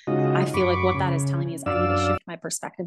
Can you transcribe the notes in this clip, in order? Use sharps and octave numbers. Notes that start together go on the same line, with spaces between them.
C#3 G#3 D#4 F4 F#4 D#5
F#2 B5 C#6 D6
C#3
F#2 D4 D5 F5 E6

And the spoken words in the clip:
I feel like what that is telling me is I need to shift my perspective